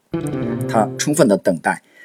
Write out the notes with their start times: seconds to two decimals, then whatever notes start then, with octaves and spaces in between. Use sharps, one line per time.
0.14 E3
0.23 D3
0.33 C3
0.42 A#2
0.52 C3